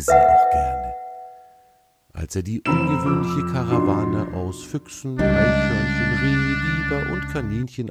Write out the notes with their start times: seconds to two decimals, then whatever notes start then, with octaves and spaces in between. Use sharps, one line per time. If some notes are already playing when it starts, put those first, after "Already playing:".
0.08 B4 E5 F#5
2.66 F1 C4 A#5 B5 E6 E7
3.05 F2 D6 E6
3.70 F2 B2 D4 D#4 C6
5.19 C#2 G3 D4 D#4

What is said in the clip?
sie auch gerne. Als er die ungewöhnliche Karawane aus Füchsen, Eichhörnchen, Reh, Biber und Kaninchen